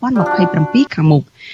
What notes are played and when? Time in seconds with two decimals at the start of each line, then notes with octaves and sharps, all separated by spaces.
0.16 G3
0.21 F3
0.26 D4
0.31 F#4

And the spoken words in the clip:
2027ខាងមុខ